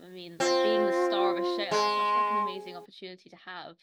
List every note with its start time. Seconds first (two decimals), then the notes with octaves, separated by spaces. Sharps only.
0.40 C4 F4
1.71 G#3 C6